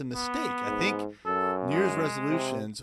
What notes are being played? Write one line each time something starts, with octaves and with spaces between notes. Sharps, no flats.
B3
G#2
F#2 A4
G#3
C3